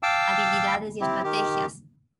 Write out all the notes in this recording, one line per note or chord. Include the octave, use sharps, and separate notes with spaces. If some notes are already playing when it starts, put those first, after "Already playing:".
F5 G5 A5 D6 E6
C4 E4 G4
D#3 G4